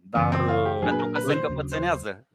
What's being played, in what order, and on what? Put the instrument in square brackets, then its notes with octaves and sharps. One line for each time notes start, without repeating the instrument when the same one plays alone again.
[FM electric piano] F#2 C#3 E3 [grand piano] B3
[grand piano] C4
F4
G4
[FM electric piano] A#2 F#3 A#3 D4 [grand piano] G#4
[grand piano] B4
A#4
B4
C5
[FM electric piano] D#2 C#3 F#3
[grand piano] C5